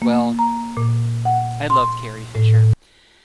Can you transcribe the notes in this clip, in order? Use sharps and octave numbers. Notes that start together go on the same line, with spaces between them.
A#3
A#5
A#2
F#5
C6
A2